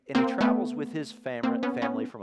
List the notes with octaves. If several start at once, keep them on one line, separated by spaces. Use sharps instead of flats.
A#3 C4
A3 B3
A#3 C4
B3 C#4
B3 C#4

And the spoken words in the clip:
and he travels with his fam- family from